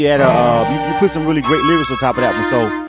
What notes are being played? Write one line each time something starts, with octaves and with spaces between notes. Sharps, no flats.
B2 D#3 F3 G#3 A3 D4
D4 A#4 G5
C#6 E6 G#6
D#4 F4 C6 A6